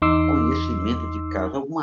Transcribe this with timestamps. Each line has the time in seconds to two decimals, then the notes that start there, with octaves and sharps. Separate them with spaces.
0.02 E2 D#4 C6 D6 E6 C7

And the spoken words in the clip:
conhecimento de caso, alguma